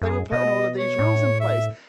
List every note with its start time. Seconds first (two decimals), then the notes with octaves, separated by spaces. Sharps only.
0.02 F#2 G#4
0.32 B2 D#5
0.79 C#5
0.99 A2
1.41 E5